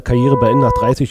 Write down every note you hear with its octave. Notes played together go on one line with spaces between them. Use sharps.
B4